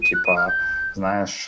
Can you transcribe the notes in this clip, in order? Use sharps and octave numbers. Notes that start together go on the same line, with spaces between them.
D#7
F#6
D#7
F6
G6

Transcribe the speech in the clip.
типа, знаешь,